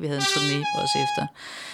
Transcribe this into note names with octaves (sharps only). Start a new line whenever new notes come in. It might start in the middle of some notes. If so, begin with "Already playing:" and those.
G4
G#5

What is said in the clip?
vi havde en turné også efter,